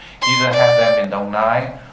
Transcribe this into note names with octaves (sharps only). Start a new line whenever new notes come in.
C6
D5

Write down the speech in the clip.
either have them in Dong Nai